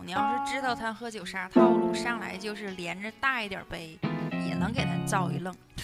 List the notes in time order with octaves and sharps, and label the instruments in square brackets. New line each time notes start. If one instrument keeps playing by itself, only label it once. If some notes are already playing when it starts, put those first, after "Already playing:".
[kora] C#4 C#5
[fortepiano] F3 A3 A#3 F4 E5
[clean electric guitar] D#3 E3 G#3 A3 B3 F4
F3 C4 D#5 E5
C#3 F3 D#5 F#5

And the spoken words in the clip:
你要是知道他喝酒啥套路，上来就是连着大一点杯，也能给他造一愣。